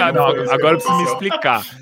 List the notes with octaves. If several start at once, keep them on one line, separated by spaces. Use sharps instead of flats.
B4
A#5
G5 B5 C6 D6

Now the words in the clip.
Ah, não, agora eu preciso me explicar.